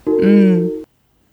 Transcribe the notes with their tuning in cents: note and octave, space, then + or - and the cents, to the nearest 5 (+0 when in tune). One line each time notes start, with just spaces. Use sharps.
D#4 +20 F#4 -25 A#4 -45